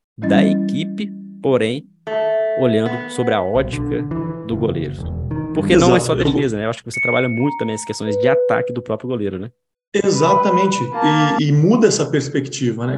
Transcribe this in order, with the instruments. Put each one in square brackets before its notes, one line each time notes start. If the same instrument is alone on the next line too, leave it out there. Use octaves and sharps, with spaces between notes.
[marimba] E3 G3 C#4 E4 D#5 A6
[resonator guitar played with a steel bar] A3
B3
[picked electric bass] B1
D3
E3
F#1
E1
D#3
G2
B1
[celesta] C#7
A#5
B4
[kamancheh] B4
A#3 A5